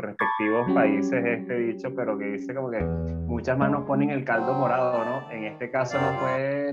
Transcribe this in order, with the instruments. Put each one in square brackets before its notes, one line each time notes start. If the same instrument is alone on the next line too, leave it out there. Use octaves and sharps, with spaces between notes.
[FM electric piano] A5 B5 C#6 D6 G#6 A6
F#3 G3 C#4 F#4 G4
[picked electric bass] E2
G#3
[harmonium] F#3 C4
A3 D5 A5
D#3
B2
F#2 C3 F#3 C4 D5 F5
G3 F4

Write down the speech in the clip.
respectivos países este dicho, pero que dice como que muchas manos ponen el caldo morado, ¿no? En este caso no fue